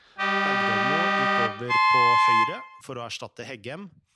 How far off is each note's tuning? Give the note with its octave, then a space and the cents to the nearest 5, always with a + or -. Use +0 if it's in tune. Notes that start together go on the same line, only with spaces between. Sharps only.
G3 +15 G4 -15 D#5 -20
A5 -35 C6 +0